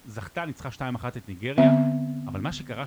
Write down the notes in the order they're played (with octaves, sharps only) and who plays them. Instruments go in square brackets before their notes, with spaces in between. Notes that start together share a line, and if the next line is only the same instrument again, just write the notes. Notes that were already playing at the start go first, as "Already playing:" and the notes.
[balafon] D3 B3 C4 E5